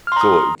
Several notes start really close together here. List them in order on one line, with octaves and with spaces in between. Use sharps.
F6 C6 A#5 D#6